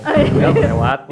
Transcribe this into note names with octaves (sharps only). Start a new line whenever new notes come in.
G1 F2 C3 G#3
C#3 E3 F3 G3
E2 G#2 C#3